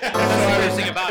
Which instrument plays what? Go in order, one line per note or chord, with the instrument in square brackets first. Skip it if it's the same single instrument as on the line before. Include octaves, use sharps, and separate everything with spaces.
[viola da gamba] G#2 B3 [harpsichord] F3 A3 [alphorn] F#3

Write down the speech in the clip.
That's so the I great thing about